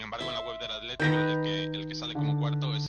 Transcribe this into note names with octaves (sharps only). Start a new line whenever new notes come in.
E5 C6
D#3 B4 A#5 G6 A#6
D3